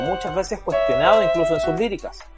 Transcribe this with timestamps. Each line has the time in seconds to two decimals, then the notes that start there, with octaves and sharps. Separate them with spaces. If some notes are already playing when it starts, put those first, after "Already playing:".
Already playing: C5 F#5
0.71 C#5 E5
1.05 C5
1.63 F#4